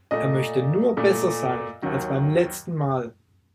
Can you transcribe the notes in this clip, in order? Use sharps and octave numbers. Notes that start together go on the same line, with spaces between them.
A#2 A3 D#5
A#2 A3
D#2 D#3 F#3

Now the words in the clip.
er möchte nur besser sein als beim letzten Mal.